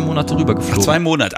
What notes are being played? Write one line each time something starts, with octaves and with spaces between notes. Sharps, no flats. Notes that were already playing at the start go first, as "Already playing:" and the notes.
Already playing: F#2 E3 B3 E4
F#2 E3 B3